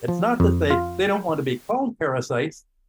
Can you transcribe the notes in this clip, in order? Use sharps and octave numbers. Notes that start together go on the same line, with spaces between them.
F3
F2
F4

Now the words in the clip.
It's not that they, they don't want to be called parasites,